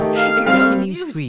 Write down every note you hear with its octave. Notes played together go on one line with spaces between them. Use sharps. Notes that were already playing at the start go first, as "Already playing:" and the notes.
Already playing: D#3 A3 D#4 G4
F5
G3 C4 G4 F5